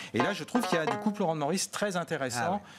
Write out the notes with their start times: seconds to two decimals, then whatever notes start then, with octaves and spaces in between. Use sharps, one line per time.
0.20 F3
0.55 F3
0.63 F#3
0.72 F3
0.87 A#3
0.91 G#3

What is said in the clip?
Et là, je trouve qu'il y a du couple rendement-risque très intéressant